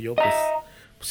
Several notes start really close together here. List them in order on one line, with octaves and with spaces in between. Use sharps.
D#5 A#5 E5